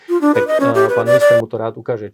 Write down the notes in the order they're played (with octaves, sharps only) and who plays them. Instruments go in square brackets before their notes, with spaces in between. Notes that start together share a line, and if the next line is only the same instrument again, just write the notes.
[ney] F4
D4
B4
D#5
C#4
G4
B4
D5
D5